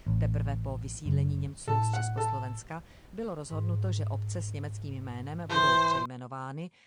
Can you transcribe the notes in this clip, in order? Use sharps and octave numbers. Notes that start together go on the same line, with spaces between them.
A1
F#1
A2 A4
F#5
A4
G#2
E3 C5